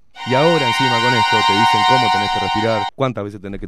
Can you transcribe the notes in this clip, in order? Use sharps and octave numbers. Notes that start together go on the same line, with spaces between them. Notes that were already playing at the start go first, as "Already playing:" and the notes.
F#5 G5 A#5 C6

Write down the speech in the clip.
Y ahora encima con esto te dicen cómo tenés que respirar, cuántas veces tenés que